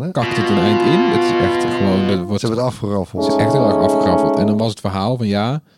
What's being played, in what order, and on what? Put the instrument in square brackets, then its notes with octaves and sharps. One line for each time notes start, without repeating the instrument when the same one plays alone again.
[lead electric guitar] B2 [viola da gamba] F4
[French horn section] G#3 A3 C#4 D#4 G#4